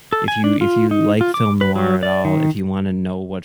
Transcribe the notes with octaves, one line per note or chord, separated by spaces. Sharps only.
A4
G#5
D4
F4
D#4
F4
D6
B4
F#3
D5
D#3